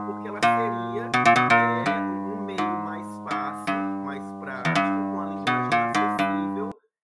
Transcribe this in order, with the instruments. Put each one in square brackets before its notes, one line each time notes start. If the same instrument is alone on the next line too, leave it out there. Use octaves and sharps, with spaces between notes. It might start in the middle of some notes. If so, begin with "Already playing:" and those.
Already playing: [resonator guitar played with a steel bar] G#2
A#2
B2
A#2
B2
A#2
G2
G#2
G#2
G2
E2
G2
B2
A#2
G#2
G2